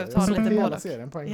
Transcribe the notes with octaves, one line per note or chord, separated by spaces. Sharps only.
F#3
G#3
A3